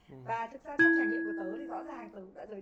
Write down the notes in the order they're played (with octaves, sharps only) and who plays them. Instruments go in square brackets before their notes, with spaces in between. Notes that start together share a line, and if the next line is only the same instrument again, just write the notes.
[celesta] E4 G#6